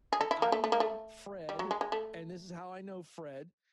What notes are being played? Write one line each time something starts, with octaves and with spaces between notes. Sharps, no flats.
G#4
A4
E4
A#3
A3
A3
A#3
A3
G3
F#3
G#3
G#3
A3